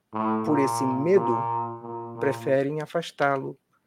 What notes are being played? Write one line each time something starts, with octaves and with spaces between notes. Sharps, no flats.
A2
A#2
A#2
A#2
A#2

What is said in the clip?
por esse medo, preferem afastá-lo,